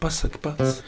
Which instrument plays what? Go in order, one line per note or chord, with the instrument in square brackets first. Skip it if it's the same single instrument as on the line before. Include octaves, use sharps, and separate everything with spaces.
[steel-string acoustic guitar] C3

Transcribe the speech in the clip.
pasaki pats.